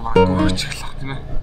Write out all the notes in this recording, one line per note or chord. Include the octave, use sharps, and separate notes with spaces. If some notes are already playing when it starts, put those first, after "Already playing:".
F#2 A#4
D#4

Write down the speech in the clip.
бараг дүүрэх чихлэх тийм ээ.